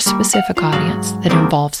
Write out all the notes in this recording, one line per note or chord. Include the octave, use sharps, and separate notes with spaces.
G3 A#3
F5 F#5
F4
G#2 F#3 F#4 F5
E2 D#3 G3 A#3 C4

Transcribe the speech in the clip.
specific audience that involves